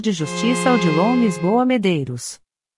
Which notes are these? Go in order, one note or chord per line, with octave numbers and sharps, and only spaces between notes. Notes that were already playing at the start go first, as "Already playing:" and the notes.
F3 G#4 C5